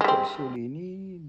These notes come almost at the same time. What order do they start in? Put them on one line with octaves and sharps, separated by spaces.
G#3 G3 C4